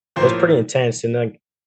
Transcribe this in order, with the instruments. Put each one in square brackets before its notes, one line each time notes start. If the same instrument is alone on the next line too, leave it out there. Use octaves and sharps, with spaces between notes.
[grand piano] A2 F3 A#3 C5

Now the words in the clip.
was pretty intense and then